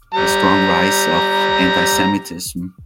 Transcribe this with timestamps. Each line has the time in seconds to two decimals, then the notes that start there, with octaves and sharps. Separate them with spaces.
0.14 G3 A#5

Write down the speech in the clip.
the strong rise of anti-Semitism,